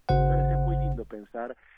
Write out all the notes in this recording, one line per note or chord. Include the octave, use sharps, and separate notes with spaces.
G#1 C#3 C5 F#5